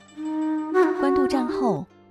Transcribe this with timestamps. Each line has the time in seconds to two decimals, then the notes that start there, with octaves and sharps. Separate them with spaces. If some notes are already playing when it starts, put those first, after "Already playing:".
0.16 D#4
0.73 F#4
0.83 D#4
0.94 F#4
1.30 D#4
1.49 G4